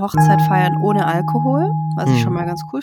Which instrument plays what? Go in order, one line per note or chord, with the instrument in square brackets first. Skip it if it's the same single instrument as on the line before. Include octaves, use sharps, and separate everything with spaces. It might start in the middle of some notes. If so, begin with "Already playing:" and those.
[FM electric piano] D#3 G#5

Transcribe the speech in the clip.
Hochzeit feiern ohne Alkohol, was ich schon Mhm. mal ganz cool